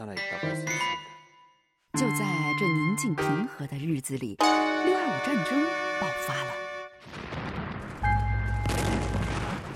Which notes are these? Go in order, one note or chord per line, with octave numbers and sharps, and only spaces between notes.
G3 B6
D#3 E4 C5
F4 B4 C7 C#7
B5
D3 C6
D#3 G4
G#3 D#4 F#4 D5 F#5
A#1 G#2 G#5 G6 C7